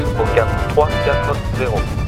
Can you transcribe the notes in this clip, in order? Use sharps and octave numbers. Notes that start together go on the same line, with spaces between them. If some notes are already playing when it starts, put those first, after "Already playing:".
Already playing: B4
E4 A4 C5 F5
B3 E4 B4 D5 F5